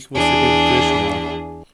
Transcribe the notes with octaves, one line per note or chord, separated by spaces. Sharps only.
E2 D4 G#4